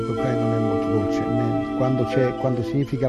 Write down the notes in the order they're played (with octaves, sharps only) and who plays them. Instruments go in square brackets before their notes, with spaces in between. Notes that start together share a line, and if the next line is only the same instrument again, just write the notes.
[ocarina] D4 [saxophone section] G4 E5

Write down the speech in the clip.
cocaine non è molto dolce, quando, quando, significa